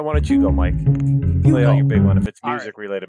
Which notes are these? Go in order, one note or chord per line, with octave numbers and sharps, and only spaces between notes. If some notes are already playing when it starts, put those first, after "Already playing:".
D2
C#4
C#2
G#1
C#3
F1
C#3
G2
F#1